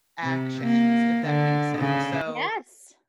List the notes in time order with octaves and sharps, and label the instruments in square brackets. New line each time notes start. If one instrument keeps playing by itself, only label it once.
[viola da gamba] C3
A#3
D3
C#3